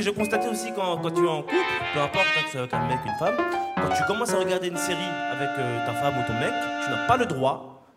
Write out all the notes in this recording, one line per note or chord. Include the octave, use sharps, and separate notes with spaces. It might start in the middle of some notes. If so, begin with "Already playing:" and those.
D4 C7 D#7
F4 C#5 F#5
E3
F4
B3 C4 A4
F2 C3 C4 F4
D#4
D#2
A5
G#5
D5
F4
G5
F#2
F#5
F6
F#3
F#3
D4 F5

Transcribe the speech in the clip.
j'ai constaté aussi quand, quand tu es en couple, peu importe hein, que ce soit avec un mec, une femme, quand tu commences à regarder une série avec euh, ta femme ou ton mec, tu n'as pas le droit